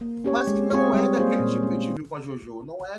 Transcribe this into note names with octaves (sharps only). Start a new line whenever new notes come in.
A#3
C#4 G4 C#5
G#3
C4 F4 G#4 C#5
G3
A#3 F4 G#4 C5
A#2
G#3 C#4